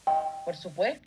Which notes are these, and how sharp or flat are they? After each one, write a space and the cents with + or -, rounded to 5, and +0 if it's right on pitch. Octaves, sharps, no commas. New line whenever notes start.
D#5 +0 G5 +0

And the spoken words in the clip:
por supuesto.